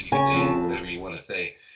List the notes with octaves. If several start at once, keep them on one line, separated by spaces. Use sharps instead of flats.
C#3 G#5
F2
A5